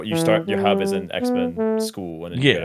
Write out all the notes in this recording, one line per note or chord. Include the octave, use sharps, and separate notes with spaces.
E3
G3
B3
A3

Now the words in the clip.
You start. Your hub is an X Men school, and then you go Yeah.